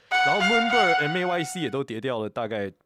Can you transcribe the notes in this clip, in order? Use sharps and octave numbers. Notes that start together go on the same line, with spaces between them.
F#5
F5
F#5